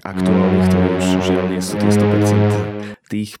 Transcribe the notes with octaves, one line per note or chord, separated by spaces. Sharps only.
F#2
G#2